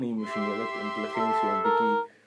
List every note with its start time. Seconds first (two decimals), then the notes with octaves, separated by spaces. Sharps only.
0.23 G4 E5 C6
1.16 A4
1.65 A#4